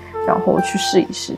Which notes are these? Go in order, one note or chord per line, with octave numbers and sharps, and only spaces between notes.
A4
G5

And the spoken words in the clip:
然后去试一试。